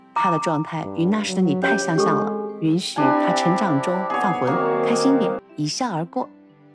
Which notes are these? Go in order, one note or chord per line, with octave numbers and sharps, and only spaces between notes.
A#5 D6
G2
F#3
C#4 G4 C#5
G#3 G4 A4
C4 D4 E4 G4 G#5
B3 G#4 C#5
D#3 F#3 A#3 C4